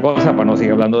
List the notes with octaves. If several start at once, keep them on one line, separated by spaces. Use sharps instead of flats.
D2 C3 E3 E4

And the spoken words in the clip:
cosa, para no seguir hablando